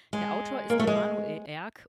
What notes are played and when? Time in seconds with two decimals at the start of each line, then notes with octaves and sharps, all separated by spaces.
0.13 G#3
0.70 A#3
0.79 A3
0.87 G#3